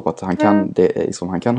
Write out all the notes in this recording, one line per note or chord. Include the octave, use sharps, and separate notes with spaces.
D#4